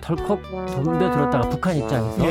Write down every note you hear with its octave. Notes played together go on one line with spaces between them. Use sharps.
F#4
F#3
B3
A2